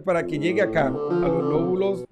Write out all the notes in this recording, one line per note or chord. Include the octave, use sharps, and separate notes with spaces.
F2
G#2
A2
A2
C3
D3
F3
E3
D3
C3
B2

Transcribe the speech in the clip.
para que llegue acá a los lóbulos